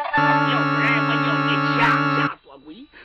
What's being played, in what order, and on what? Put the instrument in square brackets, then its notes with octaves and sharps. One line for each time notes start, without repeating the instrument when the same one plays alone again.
[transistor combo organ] D3 C#4 E6 F6